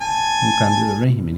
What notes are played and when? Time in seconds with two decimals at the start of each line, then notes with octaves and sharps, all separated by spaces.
0.01 G#5 A5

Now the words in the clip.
un cambio de régimen.